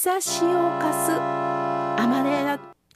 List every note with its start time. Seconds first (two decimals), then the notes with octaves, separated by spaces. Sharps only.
0.26 C#3 G3 F4 E5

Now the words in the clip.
久しを貸す。雨